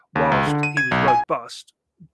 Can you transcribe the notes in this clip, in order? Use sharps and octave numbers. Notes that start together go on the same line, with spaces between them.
D#2
C#2
D3
D#7
G#6
B1
G#5